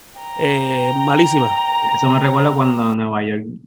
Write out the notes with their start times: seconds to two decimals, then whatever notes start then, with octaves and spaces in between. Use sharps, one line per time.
0.20 G5 A#5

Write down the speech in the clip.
eh, malísima. Eso me recuerda cuando Nueva York